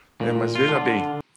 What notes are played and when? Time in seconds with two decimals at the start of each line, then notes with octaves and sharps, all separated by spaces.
0.21 A#2
0.55 F4
0.69 D3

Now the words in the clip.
né? Mas veja bem,